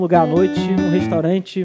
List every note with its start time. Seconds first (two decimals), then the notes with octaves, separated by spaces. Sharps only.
0.14 B3
0.36 D4
0.56 F#3
0.78 D4
0.99 A2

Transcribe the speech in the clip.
lugar à noite num restaurante